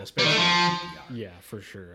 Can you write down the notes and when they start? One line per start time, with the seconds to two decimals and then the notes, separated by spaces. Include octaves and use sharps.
0.19 G3
0.25 D#3
0.31 A3
0.37 F3